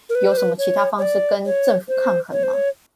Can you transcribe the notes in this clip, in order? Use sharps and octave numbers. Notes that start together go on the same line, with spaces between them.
A#4
B4
C5
B4
C#5
C#5
D5
C#5
C5
C#5
C5
C#5